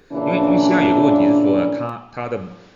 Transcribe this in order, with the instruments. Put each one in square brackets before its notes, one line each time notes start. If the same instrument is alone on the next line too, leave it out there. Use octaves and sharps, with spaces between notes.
[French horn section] A#2 C#3 E3 D4